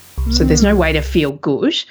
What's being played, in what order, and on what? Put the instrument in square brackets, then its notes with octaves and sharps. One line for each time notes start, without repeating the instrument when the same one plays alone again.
[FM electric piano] C2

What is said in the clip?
Mm. So there's no way to feel good